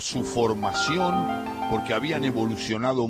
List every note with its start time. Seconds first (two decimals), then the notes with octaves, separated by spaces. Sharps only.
0.13 F2 D3 G3
0.63 G5
0.74 F6
0.87 D#6
1.00 G5
1.12 A2 A3 C4 G5
1.29 F5
1.46 A5
1.62 G5
2.13 A2 G3 C4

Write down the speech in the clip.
su formación, porque habían evolucionado